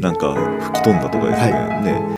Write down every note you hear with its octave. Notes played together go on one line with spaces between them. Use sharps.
A4
F#2 D#3 A3 G#4 B4
D#5 F#5
E5 G#5
A2 G#3 B3 E5 G#5
D#5 F#5
E5 G#5
E5 G#5
G#2 E3 G#3 A4